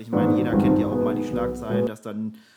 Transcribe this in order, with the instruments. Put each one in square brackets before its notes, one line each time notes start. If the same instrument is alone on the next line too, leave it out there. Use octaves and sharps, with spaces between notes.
[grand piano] G#2 D#3 B3 D4
G#1 G2 D#3 G#3 C4
B2 B3 D#4 G#4
B1 B2 B3
B2 G#3 B3